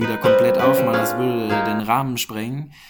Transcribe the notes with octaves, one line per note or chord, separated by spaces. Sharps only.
D#4 B4
G3 C4 B4 D#5
C#3 C4 B4
G3
C#4 D4 F4 G#4
A#3 D#4 F4 G#4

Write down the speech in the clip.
wieder komplett aufmachen, das würde den Rahmen sprengen.